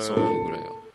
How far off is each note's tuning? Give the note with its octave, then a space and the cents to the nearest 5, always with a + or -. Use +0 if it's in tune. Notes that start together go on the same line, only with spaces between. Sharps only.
A4 +25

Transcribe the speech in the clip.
その日ぐらいは。